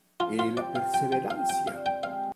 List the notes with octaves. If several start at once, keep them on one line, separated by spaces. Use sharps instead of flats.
F3 F4
F4
C4 G4 D5
F5
F3 G5
G5
C4 G4 F5
G5
D3 F5
G5
G#3 C4 G4 F5